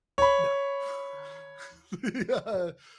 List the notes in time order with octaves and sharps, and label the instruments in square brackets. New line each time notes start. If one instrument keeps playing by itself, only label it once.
[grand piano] C#5 B5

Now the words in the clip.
No. yeah.